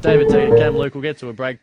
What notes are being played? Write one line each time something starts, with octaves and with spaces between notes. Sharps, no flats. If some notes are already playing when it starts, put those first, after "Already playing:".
D#3 A4
G3 B3 A4
A#2 A#4